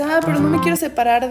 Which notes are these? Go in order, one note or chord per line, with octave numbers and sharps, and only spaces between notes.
D#3 E3
G2
F3 C4